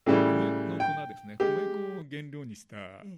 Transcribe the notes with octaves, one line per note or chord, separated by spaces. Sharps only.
A2 C#3 E3 G3
G5
G#3 G4